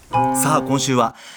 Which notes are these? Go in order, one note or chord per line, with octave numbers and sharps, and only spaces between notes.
C3 G#5 B5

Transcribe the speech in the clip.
さあ今週は